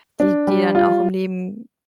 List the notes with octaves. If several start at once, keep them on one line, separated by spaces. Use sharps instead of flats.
D4
G3
F4